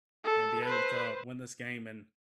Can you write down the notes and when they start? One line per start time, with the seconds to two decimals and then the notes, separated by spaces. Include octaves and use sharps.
0.25 A4
0.66 B4 C5